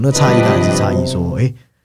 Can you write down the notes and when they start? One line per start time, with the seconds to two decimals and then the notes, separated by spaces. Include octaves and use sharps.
0.16 D3 D4 G4 B4 D#5
0.26 G3
0.36 F3
0.46 C3
0.55 F2
0.86 B2
0.96 C3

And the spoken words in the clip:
那诧异当然是诧异，说哎。